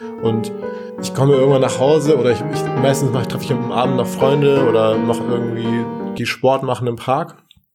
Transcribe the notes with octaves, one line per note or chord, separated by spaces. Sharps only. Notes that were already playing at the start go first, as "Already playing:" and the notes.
Already playing: A#3 A4
A4
G3 G#4
A3 B4
F#3
A3 C5
C5
F3 B4
B4
G#3 A4
G#4
D#3
G4
G4
A#3 G#4
F#3
A#3
F#3
A3 A#4
E3 B4
A#3
G3
A#3
G3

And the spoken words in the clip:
Und ich komme irgendwann nach Hause oder ich, ich meistens mache, treffe ich am Abend noch Freunde oder mache irgendwie, gehe Sport machen im Park,